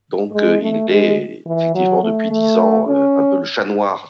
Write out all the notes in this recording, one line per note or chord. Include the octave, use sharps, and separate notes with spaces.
G#3
A3
G#3
E3
F#3
A3
A3
C#4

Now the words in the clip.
Donc, euh, il est effectivement depuis dix ans un peu le chat noir